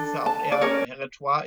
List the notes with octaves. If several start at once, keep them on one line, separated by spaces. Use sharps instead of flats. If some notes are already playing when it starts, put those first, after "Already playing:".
Already playing: D4 A4
A5
D5
C#4 G4 A#4 C#5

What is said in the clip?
ist ja auch eher, Herretoire